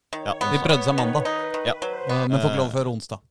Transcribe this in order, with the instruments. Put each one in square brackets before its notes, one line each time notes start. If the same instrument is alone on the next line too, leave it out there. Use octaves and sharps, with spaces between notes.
[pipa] D#3 [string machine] C#5
[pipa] B3
[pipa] B3 [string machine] B4
[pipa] D#3
D#4
D#3
[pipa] F#3 [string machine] C5
[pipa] B3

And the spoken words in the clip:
Ja, De prøvde seg mandag, men får ikke lov Eh, før onsdag.